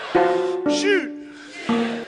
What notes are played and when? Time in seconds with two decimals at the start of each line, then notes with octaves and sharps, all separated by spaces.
0.15 F4 F#4 C5 A5
0.66 D4
1.69 A#3